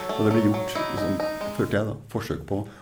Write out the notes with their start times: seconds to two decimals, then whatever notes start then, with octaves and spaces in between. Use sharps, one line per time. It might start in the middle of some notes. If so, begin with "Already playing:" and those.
Already playing: F#3 A4
0.09 A3
0.31 F#3
0.54 F#3
0.75 D#4 E4
0.97 D#4
1.20 D#4
1.41 G#3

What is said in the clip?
Og det ble gjort, liksom, følte jeg, da, forsøk på å